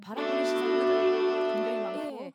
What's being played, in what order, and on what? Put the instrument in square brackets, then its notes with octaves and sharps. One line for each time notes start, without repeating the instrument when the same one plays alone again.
[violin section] A3 D4 [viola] B3 F#4 [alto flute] A4